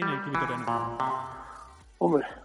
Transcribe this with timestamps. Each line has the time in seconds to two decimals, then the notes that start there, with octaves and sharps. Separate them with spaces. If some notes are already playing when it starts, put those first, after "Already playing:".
0.02 G3
0.35 E3
0.68 A#2
1.00 C3